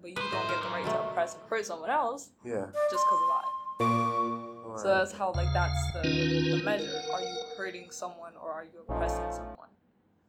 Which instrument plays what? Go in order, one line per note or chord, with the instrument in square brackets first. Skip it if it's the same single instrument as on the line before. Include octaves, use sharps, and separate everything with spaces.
[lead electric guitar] B1 C5 [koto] B4
[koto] A2 D#5
A#4
[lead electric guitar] F#2
[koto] B2 F#3 A3
[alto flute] D5
C6
[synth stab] A#2 D6 [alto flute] C#6
[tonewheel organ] D#2 C#3 F5
D#3 C#4 D#4 F4 B4
A#4 F#5
[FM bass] A#1 [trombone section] F3 A3 [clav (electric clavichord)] C#4 D#4 F4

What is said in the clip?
But you don't get the right to oppress and hurt someone else yeah just because of that. Right. So that's how, like, that's the, the measure. Are you hurting someone or are you oppressing someone?